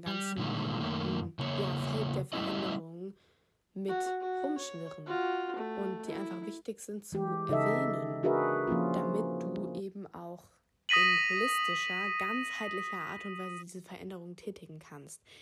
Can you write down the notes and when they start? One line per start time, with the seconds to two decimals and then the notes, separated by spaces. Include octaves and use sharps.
0.07 G3
0.38 A#2 D3 D#3 G3 G#3
0.80 F#2 D#3 A3 A#3
1.39 E2 C#3 A#3 C#5
2.33 G3 A3 C#4 E4 D#5
3.88 F#4
4.21 F#4
4.58 C#5
5.06 F4 F#4
5.56 A3
6.06 E4
7.12 E3 G#3 G4
7.49 C#3 D#4 A4 D#5 E5
8.23 D4 F#4 G#4 A#4 B4 E5
8.67 F3 A#3 C#4 F4
10.89 D#6 A#6 B6 D#7 F#7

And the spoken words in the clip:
ganzen ja, Feld der Veränderung mit rumschwirren und die einfach wichtig sind zu erwähnen, damit du eben auch in holistischer, ganzheitlicher Art und Weise diese Veränderung tätigen kannst.